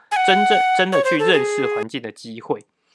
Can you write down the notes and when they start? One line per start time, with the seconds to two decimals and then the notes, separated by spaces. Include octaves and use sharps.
0.12 G#5
0.16 F#5
0.92 C#5
1.04 C5
1.19 A4
1.33 G#4